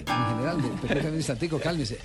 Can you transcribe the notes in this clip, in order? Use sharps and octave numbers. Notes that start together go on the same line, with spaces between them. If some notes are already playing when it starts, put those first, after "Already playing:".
E3 A#3 D4 G5 G#5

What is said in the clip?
eh, Mi general, de- permítame un instantico, cálmese.